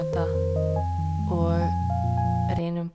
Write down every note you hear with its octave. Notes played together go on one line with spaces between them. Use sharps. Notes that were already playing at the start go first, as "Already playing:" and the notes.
Already playing: D#3 C5
F2 A#4
F2 C5
D#3 D#5
F2 G#5
D#3
G#3
F2
F3 G#5
A#2
F5
A#2
G#5
F3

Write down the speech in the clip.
þetta og reynum